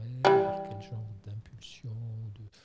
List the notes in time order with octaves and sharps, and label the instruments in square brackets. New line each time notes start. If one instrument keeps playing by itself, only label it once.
[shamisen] E3 G3